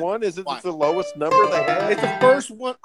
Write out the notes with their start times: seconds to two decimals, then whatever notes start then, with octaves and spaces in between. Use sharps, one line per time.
0.83 D5
1.31 C5
1.44 D5
1.55 E5
1.68 F4
1.80 G3
1.98 A3
2.03 G3
2.21 G3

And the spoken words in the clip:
one? Isn't Why? it the lowest number they have? It's the first one.